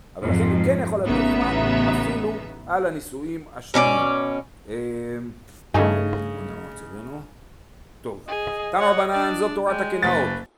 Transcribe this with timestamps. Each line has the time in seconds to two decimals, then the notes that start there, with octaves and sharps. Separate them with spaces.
0.23 F2 G#2
1.05 A1 C#3 B3 D#4 E5
3.74 B2 C#4 D4 D5
5.74 G2 C#3 A3 D#4 D#5 G#5
8.28 G#4 D#5
8.77 C#5 F#5
9.13 D4 D5
9.68 G#3 G5
10.02 F#1 B4 A6